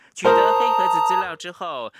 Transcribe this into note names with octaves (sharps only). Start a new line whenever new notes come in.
A#4 C5 A5 A#5 D#6